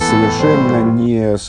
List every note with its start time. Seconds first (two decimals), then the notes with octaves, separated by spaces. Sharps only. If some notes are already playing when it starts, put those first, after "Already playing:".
Already playing: E3 B3 A4
0.09 A2
0.25 A2
0.39 G3 C5
0.54 A2
0.69 A2
0.84 F4